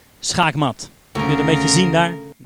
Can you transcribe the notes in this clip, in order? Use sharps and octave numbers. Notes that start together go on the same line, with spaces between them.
D2 C#3 A#4